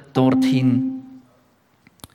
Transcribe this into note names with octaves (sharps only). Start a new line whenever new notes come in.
C4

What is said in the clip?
dorthin